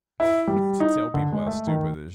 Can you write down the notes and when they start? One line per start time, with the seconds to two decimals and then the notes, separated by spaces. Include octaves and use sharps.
0.20 E4
0.47 G3
0.80 D#4
1.14 D3
1.32 G#3
1.47 A3
1.67 D#3